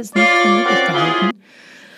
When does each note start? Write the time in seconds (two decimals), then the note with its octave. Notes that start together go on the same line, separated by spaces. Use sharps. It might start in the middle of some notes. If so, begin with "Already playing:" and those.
0.15 F4 C#5 D5
0.65 C4 C#4 F#4 A#4 D5
0.94 E4 F4 G#4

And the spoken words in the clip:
es nicht für möglich gehalten.